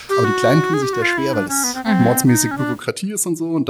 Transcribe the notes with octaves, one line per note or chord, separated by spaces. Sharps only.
G4
F#4
G#4
G4
F#4
F4
E4
D4
C#4
B3
C4
C4
D#4
C#4
D4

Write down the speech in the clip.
Aber die Kleinen tun sich da schwer, weil das mordsmäßig Bürokratie ist und so und